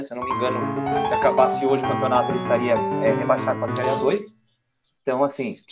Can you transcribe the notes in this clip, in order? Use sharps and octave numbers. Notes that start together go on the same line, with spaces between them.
C#6
A2 C6
A2
C#3
C#3
F#5
A3 G5
A3 G#5
A5
G3 A#5
G3 F#5
C3
C3
A2 G5
A3
B2 G#5
F#3
A2
A2
G3 A5
D3
C3
C3
A2
A2
B2
A3 A5
A3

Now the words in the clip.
Se eu não me engano, se acabasse hoje o campeonato, ele estaria é, rebaixado para a Série A2. Então, assim,